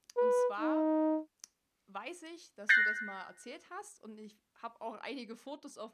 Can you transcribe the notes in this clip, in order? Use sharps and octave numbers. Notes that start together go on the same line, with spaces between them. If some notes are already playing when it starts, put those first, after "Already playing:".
B4
D#4
F#6 G6 A6 A#6 C7